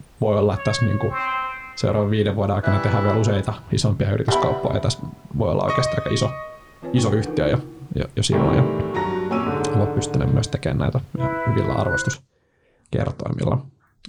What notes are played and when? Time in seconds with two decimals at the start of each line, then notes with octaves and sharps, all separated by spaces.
0.55 C#5
1.10 C4
2.63 E3 G3 E4 B4 E5 F#6
4.28 G3 B3 E4
5.69 D#5 C#6
6.82 E3 C4 F4 B4 C#5 G#5
6.94 D4 F#4 G5 G#5 C#6
7.06 A4 B4 C5 F#5
7.26 E3 D#4 F4 A#4 F#5
7.40 B3 E4
8.32 A2 C3 D#3 E3 G3 C4
8.93 G2 F#3 A#5 A#6
9.30 F2 A#2 C#4 C#5 E6 D#7
9.46 G#2 D3
11.15 E4 B4
11.85 C5 F#6